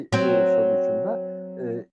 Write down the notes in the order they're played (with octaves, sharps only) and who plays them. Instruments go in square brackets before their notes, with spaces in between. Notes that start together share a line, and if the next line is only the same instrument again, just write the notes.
[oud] F#3 C4